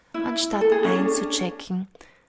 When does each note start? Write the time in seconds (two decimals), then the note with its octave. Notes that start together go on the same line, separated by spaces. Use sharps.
0.14 E4
0.61 A4
0.72 G#4
0.84 C#4
0.95 D4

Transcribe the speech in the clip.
anstatt einzuchecken.